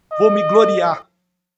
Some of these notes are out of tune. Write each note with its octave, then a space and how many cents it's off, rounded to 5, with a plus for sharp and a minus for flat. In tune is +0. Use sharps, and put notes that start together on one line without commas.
D#5 -30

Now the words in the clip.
Vou me gloriar,